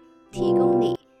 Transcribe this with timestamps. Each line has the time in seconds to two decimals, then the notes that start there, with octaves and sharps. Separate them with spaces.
0.33 C2 B2 G3 B3 F4